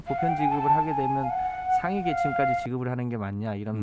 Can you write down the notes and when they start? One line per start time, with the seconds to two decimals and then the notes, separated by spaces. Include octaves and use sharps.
0.07 F5
0.18 F#5
0.29 G5
0.39 G#5
0.50 A5
0.90 G#5
1.23 F5
1.30 F#5
2.02 F#5
2.09 F5